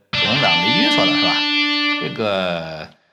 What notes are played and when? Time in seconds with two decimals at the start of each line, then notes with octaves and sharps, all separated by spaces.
0.14 D4
0.25 C4
0.37 D4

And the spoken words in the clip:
董事长雷军说的是吧？这个